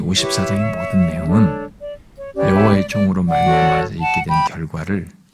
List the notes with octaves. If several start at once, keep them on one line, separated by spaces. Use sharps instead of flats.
E4 G4 B4 C#5 E5
D4 A4 C#5
D5
C#5
C#4 G4 B4 D5
C#5 E5
D5
D5
D5 F#5
F#4 A4 C#5
F#5 A5
G5 B5